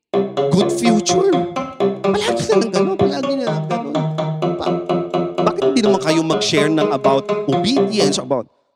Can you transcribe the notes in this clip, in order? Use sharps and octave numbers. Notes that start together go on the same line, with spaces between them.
C2
C#3
C#2
F3
F3
F3
C4
C2
G3
A#2
G3
G3
C2
C#4
D#3
A#3
D#3
D#3
F2
F2
F2
F2
F2
C3
C3
D#4
G#2
G#3
G#3
G#3
G#3
F3
C2
C2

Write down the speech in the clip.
good future. Palagi na lang gano'n, palagi na lang gano'n. Ba, bakit hindi naman kayo mag-share ng about obedience, about,